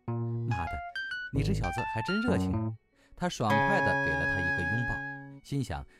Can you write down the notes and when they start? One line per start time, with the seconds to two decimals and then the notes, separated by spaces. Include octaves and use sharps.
0.08 A#2
0.51 G#5
0.67 F5
0.96 G6
1.11 F#6
1.35 G#1
1.64 G5
1.78 A5
2.08 F6
2.28 F#2
2.53 A2
3.50 C#3 G#5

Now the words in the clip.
妈的，你这小子还真热情！他爽快地给了他一个拥抱，心想